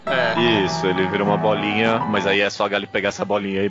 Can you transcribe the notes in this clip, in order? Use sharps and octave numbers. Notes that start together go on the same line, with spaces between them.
F#2 E3 E5
A5
F#2 E3 B5
A5
F#2 E3
F#2 E3
E2 E3 F#5
E5
E2 E3 E5
F#5
E2 E3 A5
B5
E3 A5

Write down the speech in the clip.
É. Isso, ele vira uma bolinha, mas aí é só a Gali pegar essa bolinha e